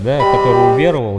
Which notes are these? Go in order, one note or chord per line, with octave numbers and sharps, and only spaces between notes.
G3 G#3 C4 G4 B5